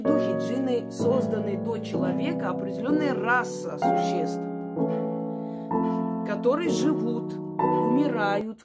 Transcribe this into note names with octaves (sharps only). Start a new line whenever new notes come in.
A#2 F#3 A#3 C#4 C#5 D#5
A2 E3 G3 A#3
C3 E3 G3 B3
D3 F#3 B3 D4
F3 G#3 C#4 F5 G5
E3 A3 C#4
F3 A3 C4 A5 B5
D#3 F#3 A#3
D#3 F#3 B3 A5 B5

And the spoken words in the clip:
духи, джинны созданы до человека, определенная раса существ, которые живут, умирают,